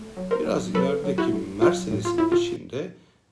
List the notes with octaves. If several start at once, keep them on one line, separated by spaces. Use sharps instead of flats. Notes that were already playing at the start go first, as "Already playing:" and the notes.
Already playing: A3
F#3
A#4 C5
F#3
F#3 A4 B4
F#3
E4 F#4
A3
F#3 F4
A2
F4
A2 E4
F4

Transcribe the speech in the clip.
Biraz ilerideki Mercedes'in içinde